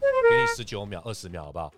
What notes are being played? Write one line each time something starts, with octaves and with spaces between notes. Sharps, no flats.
C#5
C5
A#4